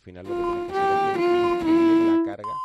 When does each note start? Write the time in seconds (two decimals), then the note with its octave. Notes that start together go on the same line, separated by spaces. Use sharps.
0.28 F4
0.74 G4
1.19 F4
1.65 E4